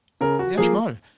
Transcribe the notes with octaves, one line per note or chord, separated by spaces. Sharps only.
C#3 A#4
F#4
F3 A#3 G#4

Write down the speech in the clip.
Sehr schmal.